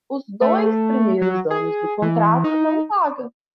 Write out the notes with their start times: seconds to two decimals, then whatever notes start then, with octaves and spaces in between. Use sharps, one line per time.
0.41 A3
1.21 F#3
1.50 G#4
2.02 E3
2.44 D#4